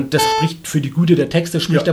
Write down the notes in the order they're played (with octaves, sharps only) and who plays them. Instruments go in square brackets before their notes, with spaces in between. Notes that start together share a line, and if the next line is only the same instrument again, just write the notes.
[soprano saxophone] A4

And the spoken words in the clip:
Und das spricht für die Güte der Texte, spricht ja.